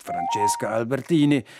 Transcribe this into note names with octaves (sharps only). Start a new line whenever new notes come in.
F5
G5
A#5
A#5